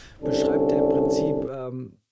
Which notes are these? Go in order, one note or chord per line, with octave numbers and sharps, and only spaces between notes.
C2 D3 C#4 D4 A4